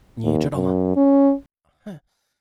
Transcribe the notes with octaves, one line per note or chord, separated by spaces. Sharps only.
D#2
F#2
C#4